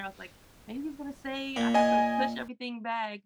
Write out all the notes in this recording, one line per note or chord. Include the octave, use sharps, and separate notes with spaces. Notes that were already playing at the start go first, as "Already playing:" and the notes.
A#2
D#5 G#5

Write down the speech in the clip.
I was like maybe he's to say I have to push everything back.